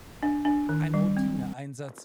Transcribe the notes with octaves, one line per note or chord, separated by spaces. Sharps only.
D4
D4
D#3
G3
C4